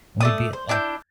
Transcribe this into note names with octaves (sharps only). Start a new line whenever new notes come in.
A3 D5 D#6
C5
D4 E4 G6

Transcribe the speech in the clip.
And we'd be at like